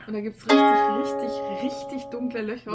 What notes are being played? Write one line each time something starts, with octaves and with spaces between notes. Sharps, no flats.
C#4 G#4 D#5